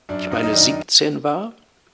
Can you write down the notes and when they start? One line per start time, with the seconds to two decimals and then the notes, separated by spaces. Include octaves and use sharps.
0.09 F#2 D4
0.30 F#2 D#4
0.43 D#4
0.53 D#3 D4